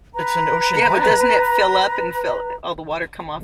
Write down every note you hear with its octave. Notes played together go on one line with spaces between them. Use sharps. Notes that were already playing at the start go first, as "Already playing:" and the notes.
B4 A#5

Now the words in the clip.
it's an ocean. yeah, but doesn't it fill up and fill all the water come off?